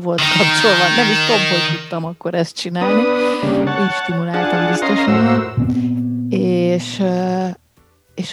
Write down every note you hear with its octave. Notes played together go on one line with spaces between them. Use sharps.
D#3 D#4
B3 D4 B4 D#6
C#3 G3 A#3 D4
C#5 F#5 A5
D4 F4 G#4 F#5 A5
C#4 A#4 D#5 F5 A#5 C6
A2 F#4 A#4 C5 E6
A#2 B3 C4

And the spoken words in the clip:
volt kapcsolva. Nem is tudom, hogy tudtam akkor ezt csinálni. Így stimuláltam biztos magam. És és